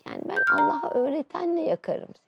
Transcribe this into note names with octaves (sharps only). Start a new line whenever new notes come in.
G6
F6
A#5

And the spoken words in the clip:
Yani ben Allah'a öğretenle yakarım